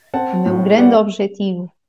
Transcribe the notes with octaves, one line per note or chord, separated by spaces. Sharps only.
C4 F#5 A5
A2
G3 D5 F#5